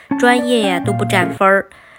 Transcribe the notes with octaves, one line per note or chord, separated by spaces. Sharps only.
C#4 A5
D5
C#4 G5
A#2 F5
A3 C#4 F4 G#4 A#4